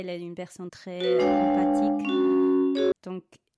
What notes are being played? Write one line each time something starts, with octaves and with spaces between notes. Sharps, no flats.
F#4 B4
G#3 D4 C#5 F5 G5
C#4 F#4
F#4 G#4 C#5